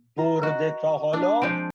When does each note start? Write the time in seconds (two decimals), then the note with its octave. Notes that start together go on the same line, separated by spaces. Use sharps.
0.18 F4 A#5
0.43 F#4 D#5
1.13 D4
1.42 F3 G#3 C4 G6 D7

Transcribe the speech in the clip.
برده تا حالا